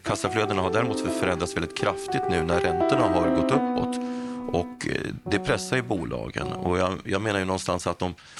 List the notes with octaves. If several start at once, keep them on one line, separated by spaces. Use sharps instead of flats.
E4
F#4
G4
A4
C4
D#4
E4
G4
G4
F#4
G4
G4
G4
F#4
E4
D#4
C4
B3
F#3
F#3